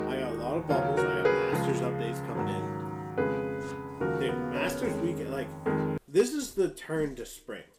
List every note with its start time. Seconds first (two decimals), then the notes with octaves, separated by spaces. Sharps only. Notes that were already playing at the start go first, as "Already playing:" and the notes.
Already playing: D#2 D#3 G#3 D#4 F#4
0.69 D#2 C#3 F#3 C#4 F4
0.97 F#4 A#4
1.25 G#4 B4
1.52 C#2 C#3 F3 G#3
2.35 G#2 D#3 F#3
3.17 F2 C#3 G#3 G#4 B4
4.00 D#2 C#3 F3 G#3 F#4 A#4
4.29 B3
4.55 C#4
4.83 F2 D#3 G#3
5.66 F2 D#3 G#3